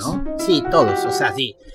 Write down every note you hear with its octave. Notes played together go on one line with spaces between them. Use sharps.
C4
C#4
D#4
E4
F4
F#4
G4
F#4
G4
F#4
G4
F#4
G4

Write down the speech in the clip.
¿no? Sí, todos. O sea, sí.